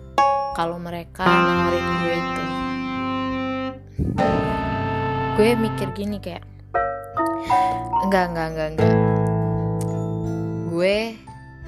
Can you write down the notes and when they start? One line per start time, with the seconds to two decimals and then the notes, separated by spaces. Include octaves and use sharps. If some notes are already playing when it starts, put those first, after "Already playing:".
0.18 C#5 G#5
1.26 F3 C4
4.18 F#2 C3 A3 A4 C5 D5 D#5 G5
6.74 A4 A#4 C#5 F5
7.17 E4 E5 D#6
7.50 C#5 F#5 G5 B5
7.93 A#5 C6
8.78 A2 E3